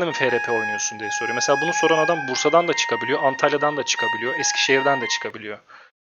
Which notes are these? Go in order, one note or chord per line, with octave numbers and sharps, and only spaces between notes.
A#5
G#5
G#5
G#5
G5
C6
C6
A#5
A#5
A#5
G#5
A#5
C6
A#5